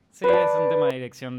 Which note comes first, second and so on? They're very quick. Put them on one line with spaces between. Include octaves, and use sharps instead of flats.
B4 D5 A5